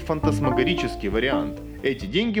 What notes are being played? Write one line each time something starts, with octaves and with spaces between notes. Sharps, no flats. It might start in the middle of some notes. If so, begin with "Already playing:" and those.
G#2 D4
D4
F4
F4
D4